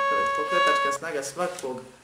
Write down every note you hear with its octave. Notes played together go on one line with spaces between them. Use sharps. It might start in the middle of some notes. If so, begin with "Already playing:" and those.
Already playing: C#5
C#5